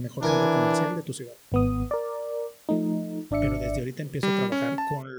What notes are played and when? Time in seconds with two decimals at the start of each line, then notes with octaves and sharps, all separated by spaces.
0.23 E3 D4 A#4 G#5
1.52 G#1 B3 D#6
1.91 A#4 D5
2.69 F3 A3 D#4
3.31 G#1 D4 D5 E5 C#7
4.23 G3
4.52 C#4
4.78 A5